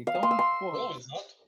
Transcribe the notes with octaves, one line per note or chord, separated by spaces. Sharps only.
F5
D#6
C6
E6
C6